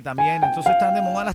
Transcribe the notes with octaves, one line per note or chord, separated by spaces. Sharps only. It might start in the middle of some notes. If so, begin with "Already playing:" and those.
G#5
G5
F5